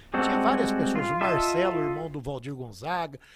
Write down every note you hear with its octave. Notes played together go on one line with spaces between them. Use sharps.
G3 G#3 C4 F#4 A4
F4
F4 A4 D#5 E5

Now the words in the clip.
Tinha várias pessoas, o Marcelo, o irmão do Valdir Gonzaga.